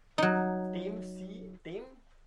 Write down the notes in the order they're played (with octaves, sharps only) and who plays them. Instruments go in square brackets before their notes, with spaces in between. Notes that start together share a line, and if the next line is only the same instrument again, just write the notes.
[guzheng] F#3 D#4